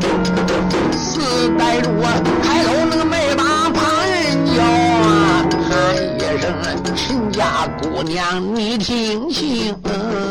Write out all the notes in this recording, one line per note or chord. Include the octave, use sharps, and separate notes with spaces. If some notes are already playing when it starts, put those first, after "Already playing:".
Already playing: C#2
G#3 A#4
G#3
C#2
E2 G#4
E2 F#4
E2 E4
G#3 D#4
E3
G#2
E2 E4
B2
B2
F#2
G#3 E4
G#3 E4
G#2 D#4
G#2
E3
F#2 E4
F#2
A#4
E3 G#4
F#4
C#2 E4
C#2 F#4
C#3 C#5
C#3 D#5
F#2
F#2
C#2
C#2
B2
D#2 E5
D#2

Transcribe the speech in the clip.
四代主开口那个没把旁人叫啊，喊一声陈家姑娘你听清，